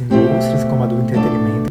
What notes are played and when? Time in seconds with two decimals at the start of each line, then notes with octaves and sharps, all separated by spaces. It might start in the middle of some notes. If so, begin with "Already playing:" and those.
0.10 B2 A3 C4 G4
1.14 B2 A3 D4 A4 D5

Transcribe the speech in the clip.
indústrias, como a do entretenimento